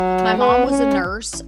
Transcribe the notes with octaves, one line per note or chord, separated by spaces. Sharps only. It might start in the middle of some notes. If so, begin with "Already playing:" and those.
Already playing: F#3
B3
C#4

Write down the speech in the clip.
my mom was a nurse.